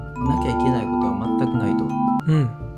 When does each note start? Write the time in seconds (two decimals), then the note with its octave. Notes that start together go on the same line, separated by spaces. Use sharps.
0.16 B3 B5
0.26 A5
0.36 F4 G5 B5
0.59 B3
0.81 B3
1.03 A3
1.25 E4
1.47 E4
1.68 A3
1.90 B3 G5 B5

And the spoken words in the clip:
なきゃいけないことは全くないと。うん。